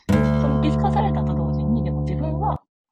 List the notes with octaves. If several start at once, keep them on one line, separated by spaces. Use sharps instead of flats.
D2 G2